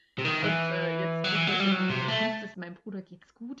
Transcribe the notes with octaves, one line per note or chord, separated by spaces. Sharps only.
C3
D#3
E3
F#3
E3
F#3
G3
F#3
C3
A3